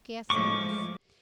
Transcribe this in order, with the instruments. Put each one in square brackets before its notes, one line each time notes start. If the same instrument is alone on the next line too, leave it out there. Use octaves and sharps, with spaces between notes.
[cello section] A2 F3 G#3 [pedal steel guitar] C#6 D6